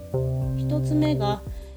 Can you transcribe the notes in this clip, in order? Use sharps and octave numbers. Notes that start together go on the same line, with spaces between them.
C3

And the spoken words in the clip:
1つ目が、